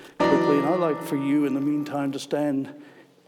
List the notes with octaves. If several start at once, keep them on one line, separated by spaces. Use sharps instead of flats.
E3 F#3 D4 D5 D#5 A#5